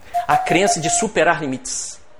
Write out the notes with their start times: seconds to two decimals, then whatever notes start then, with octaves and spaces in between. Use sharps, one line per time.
0.14 F5
0.31 F#5
0.49 F5
0.67 F5
0.83 F5